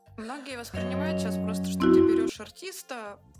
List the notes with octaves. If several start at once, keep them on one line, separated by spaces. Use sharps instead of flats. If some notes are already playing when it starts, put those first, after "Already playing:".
F#2 C#5 D#5
C4 E4 F#4